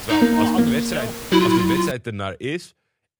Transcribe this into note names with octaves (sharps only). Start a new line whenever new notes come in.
D#4
A#3
A#3
F#3 E4
F4
E4
F4
E4
F4